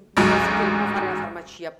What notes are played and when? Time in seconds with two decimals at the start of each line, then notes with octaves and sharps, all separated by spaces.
0.17 A1 D2 G#2 F#3